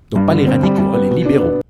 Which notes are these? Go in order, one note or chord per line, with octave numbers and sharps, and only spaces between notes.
G2
D3
C4
G3
G3
B3
B2
D4
B3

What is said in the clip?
Donc pas les radicaux, hein, les libéraux.